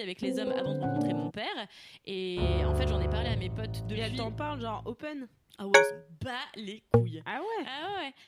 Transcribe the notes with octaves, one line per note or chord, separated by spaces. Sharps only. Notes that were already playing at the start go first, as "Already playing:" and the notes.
B3 C4
B4 C5
D3
A#2 C#4 F#5
A#3 D4
D2 G2
A1
G#4 C#5 A#5 F#6 G#6 D7
A#2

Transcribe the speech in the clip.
avec les hommes avant de rencontrer mon père. Et en fait j'en ai parlé à mes potes Et depuis. elle t'en parle genre open? Ah ouais, elles s'en bat les couilles. Ah ouais Ah ouais.